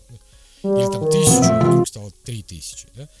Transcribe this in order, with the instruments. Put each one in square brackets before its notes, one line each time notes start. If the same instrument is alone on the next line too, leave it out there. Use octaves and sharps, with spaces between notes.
[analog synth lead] G3
D#3
[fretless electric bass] B2 F3 C4 [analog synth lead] B3
[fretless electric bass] A#2 F3 A3 [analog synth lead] E5
[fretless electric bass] C3 E3 G#3 [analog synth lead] F4